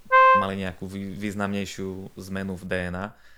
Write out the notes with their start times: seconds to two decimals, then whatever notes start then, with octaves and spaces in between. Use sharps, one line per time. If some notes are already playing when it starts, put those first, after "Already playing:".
0.12 C5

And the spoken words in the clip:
mali nejakú významnejšiu zmenu v DNA